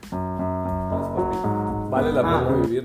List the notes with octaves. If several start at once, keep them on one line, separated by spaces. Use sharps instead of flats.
F#2
F#2
F#2
F#1
F#3
G#2
G#2
B3
E1
C#3